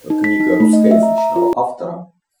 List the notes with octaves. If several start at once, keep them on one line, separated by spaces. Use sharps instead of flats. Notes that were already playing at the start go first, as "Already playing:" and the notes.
D#4
B6
D#4
A3
D#5
E5
A#5
A#5
F4